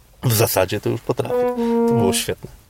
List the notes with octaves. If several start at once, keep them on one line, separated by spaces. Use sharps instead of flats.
B3
A#3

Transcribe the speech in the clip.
w zasadzie to już potrafię. To było świetne.